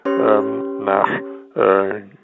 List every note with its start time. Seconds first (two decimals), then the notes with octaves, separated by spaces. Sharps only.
0.05 C#4 G4 B4 C#5 C6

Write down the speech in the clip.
ähm, nach äh,